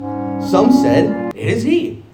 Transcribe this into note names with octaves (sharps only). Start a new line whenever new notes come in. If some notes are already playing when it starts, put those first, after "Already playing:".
Already playing: G#2 G3 C#4
C2 A#2 G3 C#4 F4
A#2 G3 A#3 C#4 F4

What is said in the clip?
Some said, It is he.